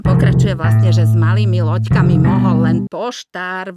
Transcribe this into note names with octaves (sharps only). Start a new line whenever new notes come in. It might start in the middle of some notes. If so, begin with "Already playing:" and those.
E1 C2 D#3 F3
A2
F1 D3
B2 G3